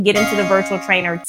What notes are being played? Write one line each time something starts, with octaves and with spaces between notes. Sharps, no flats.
C#4 D#5 F5 C6 C#6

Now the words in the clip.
get into the virtual trainer